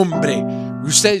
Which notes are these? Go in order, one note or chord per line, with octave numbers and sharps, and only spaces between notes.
B2 G3 E5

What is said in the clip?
hombre, usted,